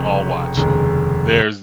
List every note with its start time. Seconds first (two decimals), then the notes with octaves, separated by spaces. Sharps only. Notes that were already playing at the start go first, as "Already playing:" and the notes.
Already playing: F1 F2 C#3
0.56 F1 D#2 C#3 G#3